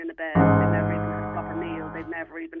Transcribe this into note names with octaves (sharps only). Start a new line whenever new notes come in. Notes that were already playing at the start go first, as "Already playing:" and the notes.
A1 G#2